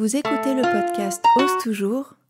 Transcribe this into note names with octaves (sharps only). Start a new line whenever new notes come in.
A3
F4
A#5
F#4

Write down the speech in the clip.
Vous écoutez le podcast Ose toujours,